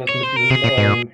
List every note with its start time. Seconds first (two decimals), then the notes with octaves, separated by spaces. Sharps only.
0.09 C#5
0.23 C5
0.36 A#4
0.50 C3 G#4
0.64 A#2
0.77 G#2